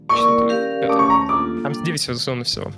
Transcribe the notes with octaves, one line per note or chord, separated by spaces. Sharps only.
A#3 E4 A#4 D5 C#6
C#4 G4 A#4 D5 F5
A3 C#4 G4 C#5 D6
C#6
A#5
A#3 D4 F4 A4 D6
G3 A#3 D4 A4